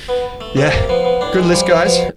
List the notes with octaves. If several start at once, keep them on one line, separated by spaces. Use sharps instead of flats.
B3
A3
C3 A3
A#3
F3 B3
B3
A2 D4
G#3
F3 G3
F3
B2 F3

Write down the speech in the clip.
yeah, good list, guys.